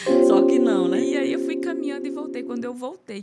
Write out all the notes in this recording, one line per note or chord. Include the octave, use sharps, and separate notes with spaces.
B3 C#4 F4 G4 C5